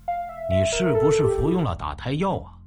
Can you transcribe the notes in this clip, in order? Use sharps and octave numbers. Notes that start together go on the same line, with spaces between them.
F5
E5
E5
A#4
A#4
A4
G4
E4